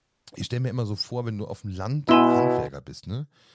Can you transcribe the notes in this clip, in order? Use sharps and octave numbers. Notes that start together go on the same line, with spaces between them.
B2 B3 E4 G#5 C6 E6 E7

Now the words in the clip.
Ich stelle mir immer so vor, wenn du auf dem Land Handwerker bist, ne,